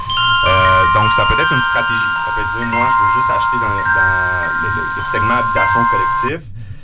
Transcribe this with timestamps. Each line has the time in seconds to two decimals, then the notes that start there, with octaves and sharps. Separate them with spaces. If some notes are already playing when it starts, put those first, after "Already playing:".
Already playing: C6
0.10 G7
0.17 F6 F7
0.46 C6 D6 F6 D7
0.65 A#6
0.84 A#6
1.02 A#5 F6 F7
1.21 F6 F7
1.40 G6 G7
1.59 A#5 F6 F7
1.87 F6 F7
2.16 A#5 F6
2.62 A#6
2.73 A#5 C6 F6 C7
3.30 A#5 F6
3.78 A#6
3.85 A#5 F6 G6
4.43 C6 F6 A#6
4.99 C6 F6
5.56 A#5 C6 G6 C7